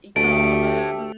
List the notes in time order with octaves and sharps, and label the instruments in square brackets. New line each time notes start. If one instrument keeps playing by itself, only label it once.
[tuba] D2 [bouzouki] A3 [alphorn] G4 [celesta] D7